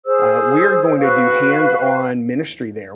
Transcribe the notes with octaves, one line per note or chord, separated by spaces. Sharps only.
G#4 C5 E6
F#4 B4 F5 C#6